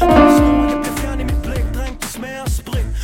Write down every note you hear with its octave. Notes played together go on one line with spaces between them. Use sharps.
F4
D#4
D4 F4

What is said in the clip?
Rummet snor, jeg bliver fjern i mit blik. Dreng, det smager sprit.